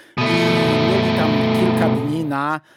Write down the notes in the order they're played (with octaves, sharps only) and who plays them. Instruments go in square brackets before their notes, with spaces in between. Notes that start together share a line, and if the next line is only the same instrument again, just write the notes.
[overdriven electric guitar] B2 A3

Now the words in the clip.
i mieli tam kilka dni na